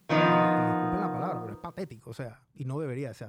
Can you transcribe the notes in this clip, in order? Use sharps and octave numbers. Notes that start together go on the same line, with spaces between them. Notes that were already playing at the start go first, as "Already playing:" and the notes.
D#3 F3 B3 D#4